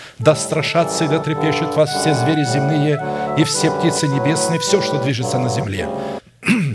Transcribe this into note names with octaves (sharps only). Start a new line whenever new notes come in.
A2 G3 A4
A4
F#2 E3 G3
G2 D3 G3
F#2 D3 G3 F#5
A2 G3
E5
D2 D3 F#3 F#5
F#5
E5
A4
F#2 D3 G3 B4
A2 F#3
A2 G3
G2 D3 F#3
D2 C#3 G3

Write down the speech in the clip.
Да страшатся и да трепещут вас все звери земные, и все птицы небесные, все, что движется на земле.